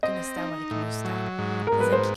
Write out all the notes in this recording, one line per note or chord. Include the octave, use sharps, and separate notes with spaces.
C4 D#5
D#4
A2
F#3
G#2
G#2 A#4
B4
C5